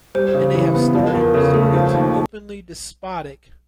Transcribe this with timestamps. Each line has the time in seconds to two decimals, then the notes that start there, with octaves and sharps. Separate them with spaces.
0.15 G3 C5
0.34 C#3
0.55 E3
0.74 B3
0.94 F3
1.07 A#4
1.14 E2
1.21 A#4
1.34 C#3 A4
1.54 A3 G#4
1.74 F3 C5
1.94 D#2